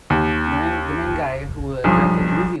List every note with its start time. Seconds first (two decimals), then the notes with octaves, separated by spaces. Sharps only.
0.10 D#2
1.84 B1 G2 F3